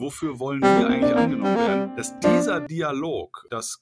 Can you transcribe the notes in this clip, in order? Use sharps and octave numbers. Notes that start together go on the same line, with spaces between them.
G3 C4
A#3
C4
D4
A#3 C4
G3
A#3
G3
F3 D4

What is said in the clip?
Wofür wollen wir eigentlich angenommen werden? Dass dieser Dialog das